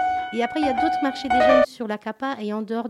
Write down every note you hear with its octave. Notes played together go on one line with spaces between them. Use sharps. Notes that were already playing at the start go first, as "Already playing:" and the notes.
Already playing: F#5
G5
F#5
F#5
D#5
D5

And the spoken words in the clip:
et après, il y a d'autres marchés des jeunes sur la CAPA et en dehors